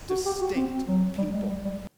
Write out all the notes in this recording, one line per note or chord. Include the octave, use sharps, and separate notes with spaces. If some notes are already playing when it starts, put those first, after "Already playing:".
F#4
G4
F#4
C4
F#3
G3
G#3
G3
G3